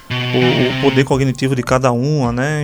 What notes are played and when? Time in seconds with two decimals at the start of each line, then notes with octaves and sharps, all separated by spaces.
0.11 B2
0.41 E3
0.49 D#3
0.57 C3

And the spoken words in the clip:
o, o poder cognitivo de cada uma, né?